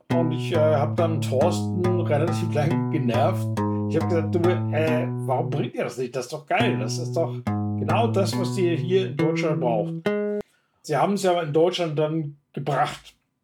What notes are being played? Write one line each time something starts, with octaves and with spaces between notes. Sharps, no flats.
B2
A2
A2
G#2
A2
A2
B2
A2
G#2
G#2
A2
B2
B2
G#2
A2
B2
E3
G#3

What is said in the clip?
Und ich äh, habe dann Thorsten relativ lange genervt. Ich habe gesagt, du, äh, warum bringt ihr das nicht? Das ist doch geil. Das ist doch genau das, was ihr hier in Deutschland braucht. Sie haben es ja in Deutschland dann gebracht.